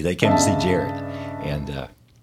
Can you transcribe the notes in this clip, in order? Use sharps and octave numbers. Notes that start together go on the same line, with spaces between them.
G2 C#3 D#5 E5 A5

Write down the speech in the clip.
They came to see Jarrett, and uh,